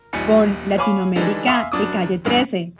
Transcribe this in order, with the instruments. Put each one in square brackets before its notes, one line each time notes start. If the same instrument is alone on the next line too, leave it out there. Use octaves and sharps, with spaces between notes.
[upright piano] D#1 A#1 G3 D#4 G#5 C#7
C#5 F5 G#5 B5 D6
D3 E3 G3 G#3 D4 D#4
E5 F5 G#5 C6 D6 D#6
F#1 F#2 F#3 D4 D6 D#6
D2 G2 E3 D4